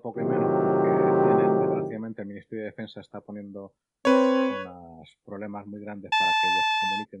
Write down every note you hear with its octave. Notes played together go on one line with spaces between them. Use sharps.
A2 C3 D#3 F#3 F4 G4
C4 B4 C#5
A5